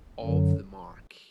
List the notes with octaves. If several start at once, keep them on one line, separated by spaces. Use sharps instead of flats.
F#2 D3 F#3